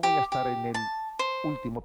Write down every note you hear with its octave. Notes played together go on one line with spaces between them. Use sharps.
G4
G4
A5
C5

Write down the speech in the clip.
voy a estar en el último,